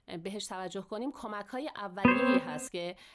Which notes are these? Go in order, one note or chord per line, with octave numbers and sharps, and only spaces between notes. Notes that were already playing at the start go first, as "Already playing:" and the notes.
B3 C4 C5 C#5